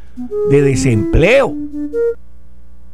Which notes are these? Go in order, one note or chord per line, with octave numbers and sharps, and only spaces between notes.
B3
G#4
G4
C4
E4
D4
D4
A#4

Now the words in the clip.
de desempleo.